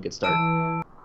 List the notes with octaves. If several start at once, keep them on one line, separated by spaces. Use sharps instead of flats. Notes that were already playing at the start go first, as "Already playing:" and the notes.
E3 A5 E6 D7